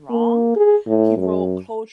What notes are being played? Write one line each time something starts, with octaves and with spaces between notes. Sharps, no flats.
A#3
G#4
A2
F#2